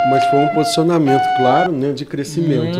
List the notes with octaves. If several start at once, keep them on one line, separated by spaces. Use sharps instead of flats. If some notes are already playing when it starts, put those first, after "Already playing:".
Already playing: F5
F#5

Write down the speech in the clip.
Mas foi um posicionamento claro né, de crescimento.